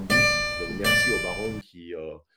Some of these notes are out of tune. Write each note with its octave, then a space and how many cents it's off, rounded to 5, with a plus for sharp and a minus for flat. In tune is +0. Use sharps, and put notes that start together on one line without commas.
D5 +20
D5 +5